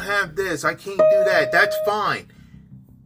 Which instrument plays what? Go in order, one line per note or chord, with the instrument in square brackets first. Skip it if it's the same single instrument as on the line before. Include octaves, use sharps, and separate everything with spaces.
[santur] D#5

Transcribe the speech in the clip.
have this, I can't do that. That's fine.